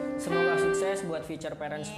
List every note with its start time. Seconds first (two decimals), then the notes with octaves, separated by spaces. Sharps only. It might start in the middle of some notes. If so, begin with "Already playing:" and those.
Already playing: C4 D4
0.30 G4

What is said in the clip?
semoga sukses buat Future Parents Amin.